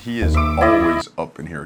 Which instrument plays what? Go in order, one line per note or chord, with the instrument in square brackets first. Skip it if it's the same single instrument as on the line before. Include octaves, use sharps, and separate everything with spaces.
[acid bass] D#2
[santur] E5 D6
E4 D5 D#5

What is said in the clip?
He is always up in here.